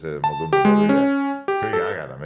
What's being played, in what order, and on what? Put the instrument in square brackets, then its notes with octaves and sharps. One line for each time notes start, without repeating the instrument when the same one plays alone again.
[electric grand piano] A5
G4
G#3
C#4
G4
A4